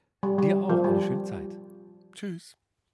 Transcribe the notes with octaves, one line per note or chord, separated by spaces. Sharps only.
G3
G3
F3
G3